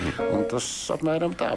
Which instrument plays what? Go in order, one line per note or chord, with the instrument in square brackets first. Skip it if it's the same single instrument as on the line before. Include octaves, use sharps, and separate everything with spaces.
[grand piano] A#3 [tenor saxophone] C#4
[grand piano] A#3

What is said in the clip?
Un tas apmēram tā.